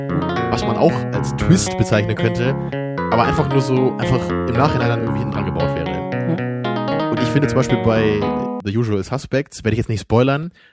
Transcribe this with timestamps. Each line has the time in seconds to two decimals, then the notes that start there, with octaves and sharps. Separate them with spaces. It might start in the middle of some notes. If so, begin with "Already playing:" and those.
Already playing: C#3
0.09 F2
0.22 D#4
0.29 F4
0.36 A#2 F#4
0.62 G#3
0.89 B2
1.14 C#2
1.41 G#2
1.66 F#3
1.93 F3
2.19 F3
2.45 C#2
2.72 C#3
2.98 F2 B4
3.12 A#4
3.24 F2 G#4
3.38 F4
3.51 C#3 D#4
3.77 G#3
4.02 F3
4.30 F2
4.55 A#2 C#4
4.68 D#4
4.80 A#2 C#4
5.07 C#2
5.34 C#2
5.60 C#3 C#4
5.86 F#3
6.12 B2
6.38 B2
6.64 G#3 F4
6.76 D#4
6.88 D#3 C#4
7.00 D#4
7.17 A#2 D#4
7.44 A#2
7.69 F#3
7.96 D#2
8.21 G#3 B3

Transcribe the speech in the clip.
Ja. was man auch als Twist bezeichnen könnte, aber einfach nur so, einfach im Nachhinein dann irgendwie hinten dran gebaut wäre. Ja. Und ich finde zum Beispiel bei The Usual Suspects, werde ich jetzt nicht spoilern,